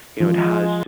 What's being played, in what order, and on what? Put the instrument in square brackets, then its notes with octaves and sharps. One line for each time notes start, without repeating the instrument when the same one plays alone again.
[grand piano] F3 [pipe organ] G#3